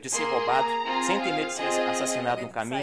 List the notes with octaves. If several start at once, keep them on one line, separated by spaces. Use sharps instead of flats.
A#3 G#4 C6
A#5
C4 F4 G#4
F5
C4 F4 G#4 D#5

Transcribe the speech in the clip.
de ser roubado, sem ter medo de ser assassinado no caminho.